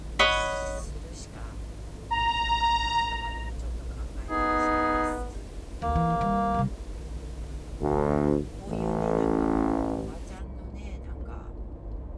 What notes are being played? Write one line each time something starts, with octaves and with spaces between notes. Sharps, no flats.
C#5 D#5 F#5 B5
A#5
B3 D#4 G#4
D2 A#3
E3
D#3 G3
C3 G3
D2
A1